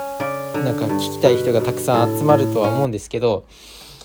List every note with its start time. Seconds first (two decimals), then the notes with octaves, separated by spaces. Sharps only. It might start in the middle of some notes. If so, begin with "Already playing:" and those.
Already playing: C#4
0.20 C#3 D5
0.54 D3
0.89 G2
1.25 B2 B4
1.59 B2
1.94 A2 A4
2.29 A2
2.64 C#4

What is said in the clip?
なんか聞きたい人がたくさん集まるとは思うんですけど